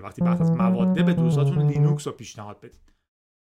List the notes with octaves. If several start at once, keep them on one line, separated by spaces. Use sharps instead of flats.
F3
E3
F#3
F#3
F3
E3
D3
C#3
D3
D3